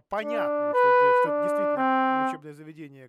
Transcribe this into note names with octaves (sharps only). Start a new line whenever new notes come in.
D4
B4
D4
C4